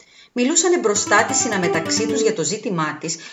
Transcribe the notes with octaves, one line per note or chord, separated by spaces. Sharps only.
E4
E4
G4
E4
G4
E4
G4
E4
D4
A3
A3